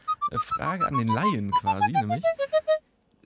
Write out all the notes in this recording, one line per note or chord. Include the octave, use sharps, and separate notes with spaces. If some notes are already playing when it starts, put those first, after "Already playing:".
D#6
D6
D#6
E6
C#6
E6
C#6
B5
C6
B5
A5
G#5
G5
F5
E5
C#5
D#5
D#5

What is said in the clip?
Frage an den Laien quasi, nämlich